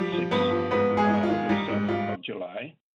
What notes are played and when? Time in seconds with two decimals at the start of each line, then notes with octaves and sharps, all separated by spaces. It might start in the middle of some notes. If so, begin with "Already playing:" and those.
Already playing: F3 G3 G4
0.12 F3
0.31 G2 B3 B4
0.51 F3
0.71 G#2 B3 B4
0.91 G#2
0.97 G#3 G#4
1.10 G#2
1.23 F4
1.30 D#3
1.49 G3 D#4
1.69 G#2
1.88 G3 F4